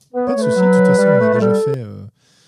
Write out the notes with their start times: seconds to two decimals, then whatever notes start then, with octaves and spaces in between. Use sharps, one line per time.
0.14 B3 B4
0.28 C#5
0.35 A3
0.42 B4
0.56 F#3
0.98 G3
1.20 A3
1.35 A3
1.41 G3 A4